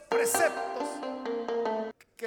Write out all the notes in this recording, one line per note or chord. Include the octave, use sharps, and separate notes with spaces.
A#4
G4
F4
D4
C4
A#3
A#3
A3